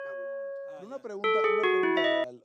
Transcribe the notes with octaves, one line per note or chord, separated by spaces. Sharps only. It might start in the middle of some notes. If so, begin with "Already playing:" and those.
Already playing: C#5
A4
G#4
F#4
E4
E5
D#5